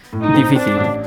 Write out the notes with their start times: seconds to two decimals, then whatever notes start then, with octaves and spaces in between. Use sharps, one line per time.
0.13 A2
0.23 D#4
0.34 C4
0.55 C4 D4
0.77 A1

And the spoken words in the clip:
difícil.